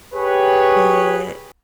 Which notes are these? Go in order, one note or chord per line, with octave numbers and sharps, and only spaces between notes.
G4 G#4 B4 C#5